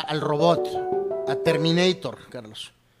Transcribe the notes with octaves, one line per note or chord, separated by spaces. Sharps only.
G5
A4
D5
F#4
F#5
G4
E5
G4
B4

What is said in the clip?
al robot, a Terminator, Carlos,